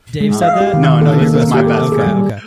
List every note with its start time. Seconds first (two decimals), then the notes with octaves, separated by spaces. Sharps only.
0.21 G#3
0.42 F5
0.60 G4
0.74 D#3
0.90 D#3
1.01 A4
1.21 A#3
1.35 A#4
1.54 G4
1.67 A4
1.92 G#4
2.07 G3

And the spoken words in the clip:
Dave Uh, said that? no, no, Oh, this is my best okay, friend. Okay.